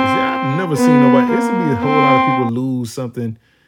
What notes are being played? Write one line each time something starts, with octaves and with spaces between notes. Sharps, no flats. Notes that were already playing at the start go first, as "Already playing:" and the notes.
Already playing: C4
B3
A#3
C4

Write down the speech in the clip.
Cause I've never seen nobody. It's to be a whole lot of people lose something